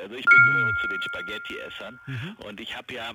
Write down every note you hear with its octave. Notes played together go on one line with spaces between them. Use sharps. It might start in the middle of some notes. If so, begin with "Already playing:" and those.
F6 C#7